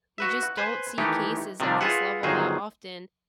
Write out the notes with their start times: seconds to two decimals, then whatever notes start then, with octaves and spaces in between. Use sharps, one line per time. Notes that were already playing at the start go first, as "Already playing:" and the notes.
0.18 F#4 B4 E5
0.57 B4 C5 G#5
0.98 D#3 E3 A3 D#4 G4
1.60 C3 D#3 F3 G3 D4
1.81 F4 G#4 B4 E5 F#5
2.23 G1 D#3 F#3 G#4 C5